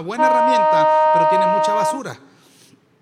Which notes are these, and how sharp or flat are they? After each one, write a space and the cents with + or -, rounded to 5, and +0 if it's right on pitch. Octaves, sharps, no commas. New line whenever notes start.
D#4 -5